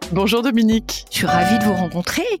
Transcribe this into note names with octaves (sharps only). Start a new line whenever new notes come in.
B1 F2 A2 D5 F#5